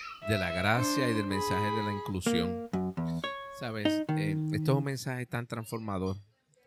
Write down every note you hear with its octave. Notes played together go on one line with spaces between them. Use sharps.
E5
D4 C5
G#4 B5
A#3
F#2
E2
C#5
D#4
D#3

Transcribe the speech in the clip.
de la gracia y del mensaje de la inclusión. Sabes, eh, esto es un mensaje tan transformador